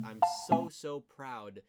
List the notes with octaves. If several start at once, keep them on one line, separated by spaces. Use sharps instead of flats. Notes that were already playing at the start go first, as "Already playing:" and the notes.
Already playing: B2 A3
F5 A5
B2 A3 C4 E5 G#5